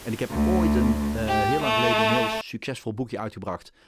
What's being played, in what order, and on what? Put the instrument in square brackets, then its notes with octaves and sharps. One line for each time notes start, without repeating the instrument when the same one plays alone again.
[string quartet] D2
G4
A3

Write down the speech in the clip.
En ik heb ooit een, eh, heel lang geleden een heel succesvol boekje uitgebracht.